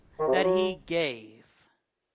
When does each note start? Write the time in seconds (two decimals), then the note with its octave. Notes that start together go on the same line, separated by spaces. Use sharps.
0.18 D#3
0.27 C3
0.35 D3
0.43 F#3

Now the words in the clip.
that he gave